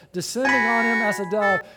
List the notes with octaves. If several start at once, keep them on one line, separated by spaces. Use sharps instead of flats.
F#4 G#5 B5
A4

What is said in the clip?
Descending on him as a dove.